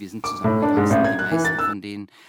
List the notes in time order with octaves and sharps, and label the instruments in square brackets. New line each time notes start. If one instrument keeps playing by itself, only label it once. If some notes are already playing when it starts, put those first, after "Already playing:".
[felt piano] D6
A2
D4
G#2
A1
G#6
F#6
E3
A6
E6